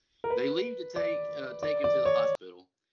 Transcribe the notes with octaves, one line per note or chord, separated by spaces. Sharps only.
A#4
B4
D5
D5
D5
C#5